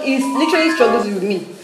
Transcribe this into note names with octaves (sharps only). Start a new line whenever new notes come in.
B5
A#5 C6 D6
E6 F#6 G#6 C7 D#7
C6 G#6 A6
G4 D#5 F5 G#5 C#6 D6